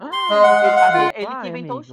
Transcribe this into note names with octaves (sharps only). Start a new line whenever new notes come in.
C6
G#3
F#5
F5
F#5
F4